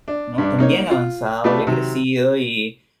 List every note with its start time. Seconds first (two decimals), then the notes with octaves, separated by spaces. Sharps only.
0.08 D4
0.38 G2 D4
0.58 A#3 D#4 C#5
0.91 F4
1.44 A3 F4 G4 B4 D5 A5
1.67 C3 D#3 F#3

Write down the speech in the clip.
¿no? También ha avanzado y ha crecido y,